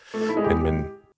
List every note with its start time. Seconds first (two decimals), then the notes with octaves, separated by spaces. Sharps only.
0.14 A3
0.21 A4
0.29 E4
0.37 G#3
0.44 G4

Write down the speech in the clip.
men, men